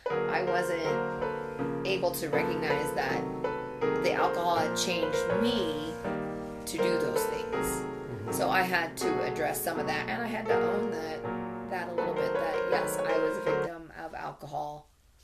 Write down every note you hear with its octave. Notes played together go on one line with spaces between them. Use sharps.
B4
D3 F#3 A#3 G#4 A#4
A#4 C5
D3 F#3 A#3 A#4 C5
A4 B4
C#3 F3 A#3
C#3 F3 A#3 A4 B4
A4 B4
C3 D#3 F#3 A3
A4 B4
C3 D#3 F#3 A3 G#4 A#4
A#4 C5
A#2 F3 A#3 A#4 C5
C5
B4
A#4 C5
A#2 F3 A#3 B4 C#5
D#3 G3 A#3
D#3 G3 A#3 A#4 C5
A4 B4
C3 D#3 F#3 A3 G#4 A#4
C3 D#3 F#3 A3
B2 F#3 A3 F#4 G#4
B2 F#3 A3
A4
A#2 F#3 A#3 G#4 A#4
A#2 F#3 A#3
D#3 F#3 A3 A4 B4
A#4 C5
B4 C#5
A#4 C5
D#3 F#3 A3 B4 C#5
C#5
A#4 C5
D3 F#3 A3 A#4 C5